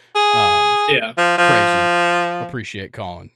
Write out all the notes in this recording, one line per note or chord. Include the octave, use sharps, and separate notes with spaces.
G#4
F3
F3